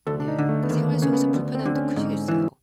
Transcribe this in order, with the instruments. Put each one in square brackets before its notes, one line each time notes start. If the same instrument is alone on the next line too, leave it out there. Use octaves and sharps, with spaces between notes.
[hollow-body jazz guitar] D2 [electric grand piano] A4
[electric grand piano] D4
D#4
[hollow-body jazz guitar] D3
[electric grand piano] A3
B3
[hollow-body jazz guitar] D#2 [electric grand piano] A#3
[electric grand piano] A#3
[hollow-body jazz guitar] C#3 [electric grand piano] A#3
[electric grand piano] B3
[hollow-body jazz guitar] D2 [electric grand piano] B3
[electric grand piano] C4
[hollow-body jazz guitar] D3
[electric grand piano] C#4
[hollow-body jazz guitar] G#2 [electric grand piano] D#4
[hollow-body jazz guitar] E3